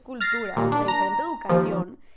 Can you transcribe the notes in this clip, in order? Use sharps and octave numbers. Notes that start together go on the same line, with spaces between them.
F6 A6 A#6 C7
D#2 A#2
D4
A#5
D#2 F3